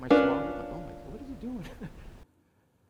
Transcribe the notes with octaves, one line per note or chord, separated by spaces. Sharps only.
C#4 D4 F4 A#4 B4